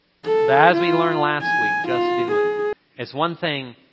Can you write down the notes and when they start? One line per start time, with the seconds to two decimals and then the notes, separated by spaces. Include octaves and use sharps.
0.25 A4
0.73 F4
1.42 G#5
1.88 F4
2.32 G#4